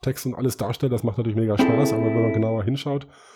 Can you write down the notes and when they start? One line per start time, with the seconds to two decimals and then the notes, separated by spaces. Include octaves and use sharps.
1.59 C4 E4 G#4 A4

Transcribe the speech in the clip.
Text und alles darstellt, das macht natürlich mega Spaß, aber wenn man genauer hinschaut